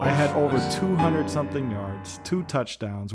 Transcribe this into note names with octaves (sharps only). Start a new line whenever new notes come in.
G2 D3 F#3 F5
F#5
F5
F2 D3 G3 A#3 F#5
F#2 D#3 G3 B3 D4 G#5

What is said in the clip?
I had over 200 something yards, two touchdowns.